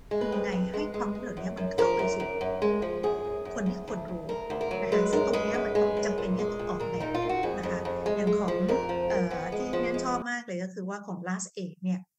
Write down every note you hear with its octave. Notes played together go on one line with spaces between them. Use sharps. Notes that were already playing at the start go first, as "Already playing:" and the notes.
G#3
B4
F2
F2
G#3
G#3
G#3
F#2
F#2
F3 A#4
F#2
F#2
F#2
G#3
F3
F#2 G#4
F#2
F#2
D2
D2
D2
D2 A#4
D2
A#4
F#3
G#3 B4
F#2 A#4
G#3 B4
F#2 B4
G#3
F#2
A#2
G#3
A#2
A#2 A#4
A#2 D#4
F4
A#2
F#4
F2 G#4
F2
F2
G#3
G#3
F3
F2 A#4
F3
F3
F3 B3
G#3
F3
G#3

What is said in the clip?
ทำยังไงให้ความรู้เหล่านี้มันเข้าไปสู่คนที่ควรรู้นะคะ ซึ่งตรงนี้มันจำเป็นที่ต้องออกแบบนะคะอย่างของ ที่เน้นชอบมากเลยก็คือว่าของ last e เนี่ย